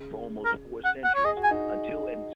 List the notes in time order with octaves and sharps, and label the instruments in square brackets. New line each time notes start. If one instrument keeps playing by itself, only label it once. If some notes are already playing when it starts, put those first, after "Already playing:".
Already playing: [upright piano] C#3
[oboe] A#4
F#5
F#5
C#5
[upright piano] G#4 [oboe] D#5
[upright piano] F#4
[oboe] G#5
[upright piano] D#4